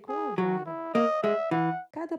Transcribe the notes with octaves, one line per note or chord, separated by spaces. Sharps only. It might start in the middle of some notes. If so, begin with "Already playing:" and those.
G#4
F#3 F#4
E4
A#3 D#5
G#3 E5
E3 F#5